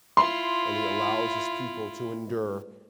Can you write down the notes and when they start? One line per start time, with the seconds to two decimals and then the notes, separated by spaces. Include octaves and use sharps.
0.17 E4 F4 C6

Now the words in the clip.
and he allows his people to endure